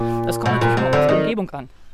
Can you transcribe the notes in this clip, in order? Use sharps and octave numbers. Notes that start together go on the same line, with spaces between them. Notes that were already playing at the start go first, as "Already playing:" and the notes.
Already playing: A#2
B2
A#2
C3
D3
D#3